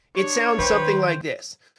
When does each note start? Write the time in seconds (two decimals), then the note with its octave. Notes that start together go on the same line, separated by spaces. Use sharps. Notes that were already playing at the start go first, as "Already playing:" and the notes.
0.16 D4 C#5
0.59 D#3 B4 C5 G5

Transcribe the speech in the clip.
It sounds something like this